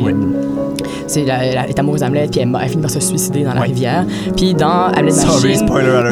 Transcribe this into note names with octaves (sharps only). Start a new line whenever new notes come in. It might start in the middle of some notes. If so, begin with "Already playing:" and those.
Already playing: C#3
B4
G#3
C#5
D#2
C#5
D#2 B4
C#3
G#3
F#3
A#2
F#3
A#2 G#4
F#3
A#2
F#3
G#2
F#3
G#2 A#4
B3
F#3
D#4
C#4
G#2
D#4
D#3 E4
F#4
G#3